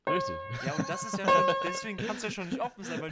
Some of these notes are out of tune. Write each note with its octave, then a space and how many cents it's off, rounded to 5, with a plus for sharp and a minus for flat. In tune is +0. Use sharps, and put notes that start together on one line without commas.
C#5 -45
C#5 -45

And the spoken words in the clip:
Richtig. Ja, und das ist ja schon, deswegen kannst du ja schon nicht offen sein, weil